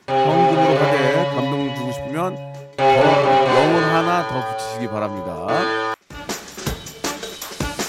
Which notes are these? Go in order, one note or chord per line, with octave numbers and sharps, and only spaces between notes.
C3
C3
C3
C#3
C3
C#3
C3
B2
A2
A2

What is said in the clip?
현금으로 하되 감동 주고 싶으면 더 영을 하나 더 붙이시기 바랍니다.